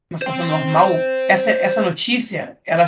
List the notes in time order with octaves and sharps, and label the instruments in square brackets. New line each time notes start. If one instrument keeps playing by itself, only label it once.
[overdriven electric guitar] C5 G5